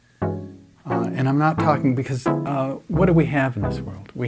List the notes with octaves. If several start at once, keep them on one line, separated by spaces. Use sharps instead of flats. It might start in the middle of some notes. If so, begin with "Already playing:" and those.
G2 E3 G#3 C#4 F#4
A#2 F3 A#3 C#4 F#4
G#2 E3 A3 C4 E4
D3 F3 G#3 B3 E4
C2 C3 D#3
C2 C3 E3 G#3 B3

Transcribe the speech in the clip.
Uh, and I'm not talking because uh, what do we have in this world? We